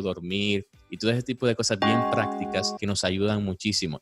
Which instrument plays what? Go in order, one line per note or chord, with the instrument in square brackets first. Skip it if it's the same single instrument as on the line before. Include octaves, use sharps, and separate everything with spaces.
[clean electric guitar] G#3 F#4 [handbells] C#4 D#5 G5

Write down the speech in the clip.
dormir y todo ese tipo de cosas bien prácticas que nos ayudan muchísimo.